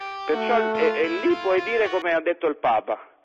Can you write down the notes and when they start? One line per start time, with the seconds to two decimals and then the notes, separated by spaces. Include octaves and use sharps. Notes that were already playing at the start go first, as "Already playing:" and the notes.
Already playing: G4
0.34 A3 F#4
0.75 F4
1.04 E4
1.31 F4
1.58 F4
1.86 F#4